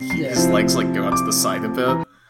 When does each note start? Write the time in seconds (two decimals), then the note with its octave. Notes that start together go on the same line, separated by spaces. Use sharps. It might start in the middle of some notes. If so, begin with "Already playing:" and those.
Already playing: C3 C4 C7
0.10 C7
0.36 C3 F3 C4 E4
1.12 D6
1.88 E3 A#5